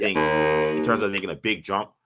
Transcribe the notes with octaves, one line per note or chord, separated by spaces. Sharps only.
D#2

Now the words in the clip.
think in terms of making a big jump